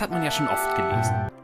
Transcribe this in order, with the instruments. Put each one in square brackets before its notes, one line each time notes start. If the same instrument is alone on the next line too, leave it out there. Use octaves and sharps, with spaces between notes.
[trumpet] A#3 [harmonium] E5 F#5 A5
[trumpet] G4
[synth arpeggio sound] G2 A#2 [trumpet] G5